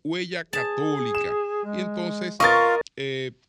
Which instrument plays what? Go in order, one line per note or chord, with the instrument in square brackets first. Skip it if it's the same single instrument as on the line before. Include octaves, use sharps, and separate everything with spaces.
[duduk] G#4 [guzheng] A5
[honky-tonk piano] E7
[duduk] G#3
[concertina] F4 F5 [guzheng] A#4 D#5 [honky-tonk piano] C#6 A6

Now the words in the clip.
huella católica. Y entonces, eh,